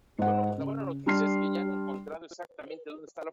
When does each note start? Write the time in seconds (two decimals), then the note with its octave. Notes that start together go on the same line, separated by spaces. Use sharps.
0.19 G#2 F#5
0.58 C#3
1.06 G3 D4 C6 F6 C7